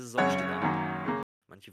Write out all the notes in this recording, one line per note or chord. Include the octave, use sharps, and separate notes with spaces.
G#1 F#2 C#3 C#5 F#5
F#2 D#3 F#3 A#3
C#3 A#3